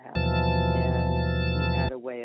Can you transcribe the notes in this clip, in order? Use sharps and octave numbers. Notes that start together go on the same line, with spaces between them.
D#2 B2 E3 F3 A5